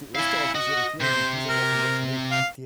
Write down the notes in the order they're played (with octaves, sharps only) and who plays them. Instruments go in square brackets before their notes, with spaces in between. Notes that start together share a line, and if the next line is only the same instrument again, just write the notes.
[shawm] E4 [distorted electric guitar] F5 G#5
[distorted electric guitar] F#4 [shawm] D#5
[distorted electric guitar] C3 [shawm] C5
[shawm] A#4
F5